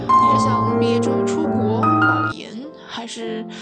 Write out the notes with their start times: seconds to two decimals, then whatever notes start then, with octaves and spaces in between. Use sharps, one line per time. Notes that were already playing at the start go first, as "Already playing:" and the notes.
Already playing: A#1
0.09 C6
0.28 A2
0.67 A#3
1.05 G3
1.44 A2
1.83 D#4 D#6
2.02 F6